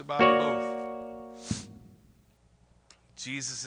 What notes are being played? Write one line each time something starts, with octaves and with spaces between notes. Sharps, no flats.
A#3 F#4 C#5 D5